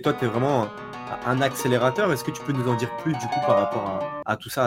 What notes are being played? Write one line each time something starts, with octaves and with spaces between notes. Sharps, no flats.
G#3 B3
B2
G#3
G#3
G#3
B2
B2 B3
G#3
B2
A#3
B2 B3
B2 B4
A#4
B2
B4
B2 A#4
F#3
B2
B2
B2
F#3
A#2 A#4
A#2
F3
A#2 F#5
G#5
A#2 F#5
G#3 D5
D#5
G#3 F5
F3 F#4
D3
D3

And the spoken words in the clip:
toi, tu es vraiment un accélérateur. Est-ce que tu peux nous en dire plus du coup par rapport à, tout ça,